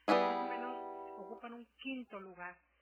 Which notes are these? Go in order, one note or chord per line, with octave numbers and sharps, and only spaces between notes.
G3 B3 C#4 E4 G#4